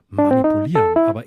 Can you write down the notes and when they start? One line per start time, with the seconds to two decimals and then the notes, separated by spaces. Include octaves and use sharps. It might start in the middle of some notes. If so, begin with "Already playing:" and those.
0.19 D4
0.31 C4
0.44 D#4
0.75 A4
0.96 E4